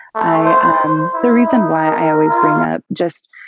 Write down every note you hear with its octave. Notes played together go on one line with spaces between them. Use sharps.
A3
C5
C5
E4
D#4
A#4
F4